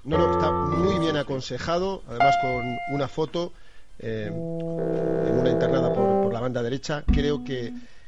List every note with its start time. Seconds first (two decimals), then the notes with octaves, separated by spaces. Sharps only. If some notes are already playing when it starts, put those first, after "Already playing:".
0.13 F2 F4 A4 B4 C#5 D6
0.72 D#3 C4 E4 D5
2.20 F5
4.23 E3
4.77 C2
5.96 G3 C4
7.08 B3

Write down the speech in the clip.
No, no, está muy Sí, bien sí, sí. aconsejado, además con una foto eh, en una internada por, por la banda derecha. Creo que,